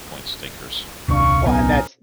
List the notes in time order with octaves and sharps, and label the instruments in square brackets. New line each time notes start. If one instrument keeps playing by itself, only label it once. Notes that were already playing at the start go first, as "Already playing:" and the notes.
[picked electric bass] D#1 C2 D4 [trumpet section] F5 C#6
[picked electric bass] D1 B1 B3 [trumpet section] D#4 A#4 G#5